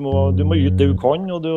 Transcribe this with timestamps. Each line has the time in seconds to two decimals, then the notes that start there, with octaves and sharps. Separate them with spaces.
0.12 F#2